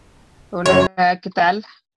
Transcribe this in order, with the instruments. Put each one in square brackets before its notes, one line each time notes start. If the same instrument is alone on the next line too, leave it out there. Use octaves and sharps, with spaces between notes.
[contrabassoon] F#2 [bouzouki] C#5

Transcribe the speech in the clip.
Hola, ¿qué tal?